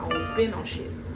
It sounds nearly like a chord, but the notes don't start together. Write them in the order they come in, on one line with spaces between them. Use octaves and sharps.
D5 F5 D#5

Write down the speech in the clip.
own spin on shit.